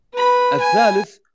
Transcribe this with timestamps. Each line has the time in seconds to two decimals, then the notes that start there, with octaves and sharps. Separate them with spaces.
0.14 B4 B5
0.60 G#5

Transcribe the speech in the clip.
الثالث